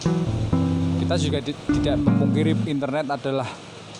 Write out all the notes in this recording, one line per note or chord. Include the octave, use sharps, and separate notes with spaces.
E3 F#3
E1 A2
F#2 E3 C4
G1 C#2 D4
A2 F#3 G#3 A#3